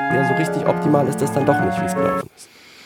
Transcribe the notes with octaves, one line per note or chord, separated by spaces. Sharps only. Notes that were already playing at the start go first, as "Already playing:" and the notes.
Already playing: C#3 F5 G#5
F3
G#3
G#4 D5 F#5
F3
A2
A2
A2 A5
G#5
D4
F#5
F#3 C#5 F5
F#3
C#3 A4 C#5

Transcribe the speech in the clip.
ja, so richtig optimal ist das dann doch nicht, wie es gelaufen ist.